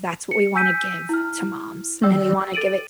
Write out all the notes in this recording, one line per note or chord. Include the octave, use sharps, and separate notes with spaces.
C#7
G#5 E6 G6 B6 D#7
E4 F6
D5 G5 E6
A4 A6 D7 D#7 F#7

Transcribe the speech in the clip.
that's what we want to give to moms. Mm-hmm. And we want to give it